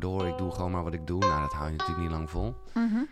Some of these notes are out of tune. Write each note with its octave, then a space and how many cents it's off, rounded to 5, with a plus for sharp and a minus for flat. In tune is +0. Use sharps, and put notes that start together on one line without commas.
B3 +45
C5 +0
F#4 +40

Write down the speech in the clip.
door. Ik doe gewoon maar wat ik doe. Nou, dat hou je natuurlijk niet lang vol. Mhm.